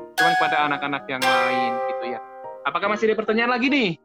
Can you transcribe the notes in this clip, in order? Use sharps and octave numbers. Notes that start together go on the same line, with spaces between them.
F#5 G#5
C4 G4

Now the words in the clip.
cuman kepada anak-anak yang lain gitu ya. Apakah masih ada pertanyaan lagi nih?